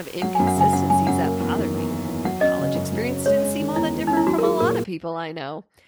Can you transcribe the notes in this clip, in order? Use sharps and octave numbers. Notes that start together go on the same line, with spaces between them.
F#3 F#5
G#5
F#2
F#5
C#3 G#5
F#2 F#5
F#3 G#5
F#2 F#5
A#3
E2
D#3
E2
A#3
E2
F#3 F#5
C#4 D#5
C#3
F#2
F#3
C#4
G#3 C#5
C#4
D#3
E2 E4
G#3
C#4 D#4
E4
F#3 F#4
A#4
A#3 G#4
A#2 A#4